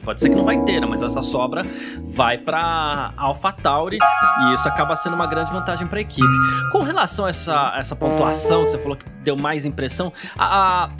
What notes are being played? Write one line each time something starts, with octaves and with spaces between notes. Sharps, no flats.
B3 C#4 D#4 E4 A#4
F5 F#5 G#5 C#6 D#6 F6
C3 D#6 F6
D#3
A4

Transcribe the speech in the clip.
Pode ser que não vai inteira, mas essa sobra vai para AlphaTauri e isso acaba sendo uma grande vantagem para a equipe. Com relação a essa, essa pontuação que você falou que deu mais impressão, a, a,